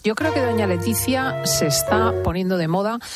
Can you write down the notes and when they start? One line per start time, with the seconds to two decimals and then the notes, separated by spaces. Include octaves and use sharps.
0.20 G2 F4 A#4
1.22 C#3 E5
1.88 F#2 F#4 A#4 C#5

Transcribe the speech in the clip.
Yo creo que doña Leticia se está poniendo de moda